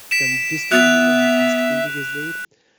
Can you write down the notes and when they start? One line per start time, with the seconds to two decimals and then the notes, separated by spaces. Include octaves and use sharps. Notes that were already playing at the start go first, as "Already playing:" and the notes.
0.11 B6 D7 E7
0.72 B3 E5 F#6 F7